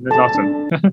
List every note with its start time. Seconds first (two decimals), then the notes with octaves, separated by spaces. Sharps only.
0.10 A4 A5
0.35 D4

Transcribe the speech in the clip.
That's awesome.